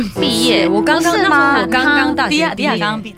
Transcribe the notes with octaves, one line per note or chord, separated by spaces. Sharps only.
E2 E3 E4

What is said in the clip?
毕业，我刚刚是吗？我刚刚大学，迪亚刚刚毕。